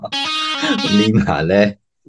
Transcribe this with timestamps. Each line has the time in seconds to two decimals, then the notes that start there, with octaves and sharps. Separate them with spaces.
0.13 C#4
0.25 D#4
0.55 C#4
0.78 C#4
0.86 D#4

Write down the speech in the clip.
你嘛咧？